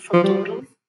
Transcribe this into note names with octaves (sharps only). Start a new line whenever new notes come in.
F3
G3